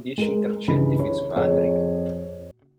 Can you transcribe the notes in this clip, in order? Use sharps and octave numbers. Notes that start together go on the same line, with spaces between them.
G#3 A#4
C#2 G2 E3 B5
C#5
F2 G#4 C#5